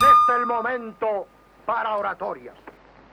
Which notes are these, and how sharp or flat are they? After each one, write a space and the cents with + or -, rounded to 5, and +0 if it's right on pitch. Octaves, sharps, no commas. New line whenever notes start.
D#6 -40